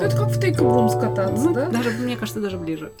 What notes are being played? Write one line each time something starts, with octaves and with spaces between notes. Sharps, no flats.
A#2 C#3 D5
D4 F#4 A4 B4